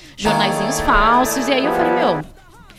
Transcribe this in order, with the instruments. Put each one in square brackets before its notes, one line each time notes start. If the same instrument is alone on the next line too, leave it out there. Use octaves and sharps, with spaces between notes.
[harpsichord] D#3 A#3 C#4 [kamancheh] A3 [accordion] E4 G#4 D5
[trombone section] F3 G3 B3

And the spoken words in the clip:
jornaizinhos falsos. E aí eu falei, meu,